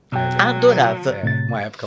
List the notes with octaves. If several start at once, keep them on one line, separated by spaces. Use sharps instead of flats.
B2 F#3 G5
A2 C3 A6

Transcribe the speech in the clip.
É verdade. adorava. É, uma época